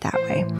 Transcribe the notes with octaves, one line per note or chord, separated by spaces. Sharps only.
A1 A2 E3 C5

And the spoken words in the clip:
that way?